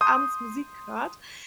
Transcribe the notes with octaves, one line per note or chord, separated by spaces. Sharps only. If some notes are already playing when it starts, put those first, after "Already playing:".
C6 D#6 G6